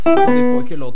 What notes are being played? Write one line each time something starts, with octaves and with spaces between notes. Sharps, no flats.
E4
G4
B3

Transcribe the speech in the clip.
så de får ikke lov